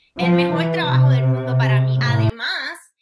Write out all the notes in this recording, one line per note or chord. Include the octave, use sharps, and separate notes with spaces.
F3
E3
C3
A2